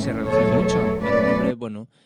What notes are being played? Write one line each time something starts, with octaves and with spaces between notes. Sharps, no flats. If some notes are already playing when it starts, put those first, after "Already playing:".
Already playing: A2 E3 A3 C#4
E2 B2 F#3 A3 A4 C#5
A4 C#5
G#2 F#3 A3 C#4 B4 D5